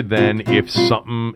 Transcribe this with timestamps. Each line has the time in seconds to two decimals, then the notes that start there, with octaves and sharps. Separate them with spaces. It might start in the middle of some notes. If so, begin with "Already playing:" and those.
0.16 B2 G3 C4 F4
0.46 B2 G3 C4 F4
0.75 B2 G3 C4 F4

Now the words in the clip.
than if something,